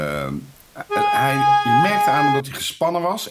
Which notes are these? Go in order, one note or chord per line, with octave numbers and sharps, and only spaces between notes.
G#4 G#5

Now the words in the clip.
Hij, je merkte aan hem dat hij gespannen was.